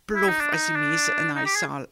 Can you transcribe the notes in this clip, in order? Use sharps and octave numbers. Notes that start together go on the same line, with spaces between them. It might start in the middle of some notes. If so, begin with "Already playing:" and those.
E4
D#4
D4
D#4
D4
D#4
G4
G#4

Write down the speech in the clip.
ontplof as die mense in daai saal